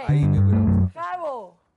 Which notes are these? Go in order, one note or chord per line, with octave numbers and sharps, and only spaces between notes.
D3
G2
G2
A3
F#2